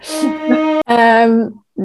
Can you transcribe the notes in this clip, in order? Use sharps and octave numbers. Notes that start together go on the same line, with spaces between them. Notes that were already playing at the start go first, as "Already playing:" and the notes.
D#4
D#4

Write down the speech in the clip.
ähm,